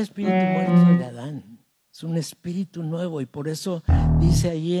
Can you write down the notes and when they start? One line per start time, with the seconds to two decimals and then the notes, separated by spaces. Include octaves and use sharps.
0.24 F#3
0.64 F3
3.89 D#1